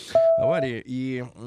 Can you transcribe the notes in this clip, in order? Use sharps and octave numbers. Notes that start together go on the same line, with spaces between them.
E5